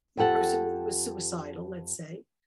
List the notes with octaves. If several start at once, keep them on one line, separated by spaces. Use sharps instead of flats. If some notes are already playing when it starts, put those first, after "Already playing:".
F2 G4 A4 F#5 A5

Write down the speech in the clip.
The person was suicidal, let's say,